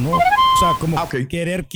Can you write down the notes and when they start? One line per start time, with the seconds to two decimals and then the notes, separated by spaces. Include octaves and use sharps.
0.12 C6
0.19 F5
0.25 F#5
0.31 G#5
0.37 C6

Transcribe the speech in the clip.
¿no? O sea, como ah, querer